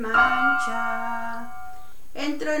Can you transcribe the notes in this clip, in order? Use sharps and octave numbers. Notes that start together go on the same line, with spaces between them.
F#5 C6 D6 E6 F6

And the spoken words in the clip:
mancha, entre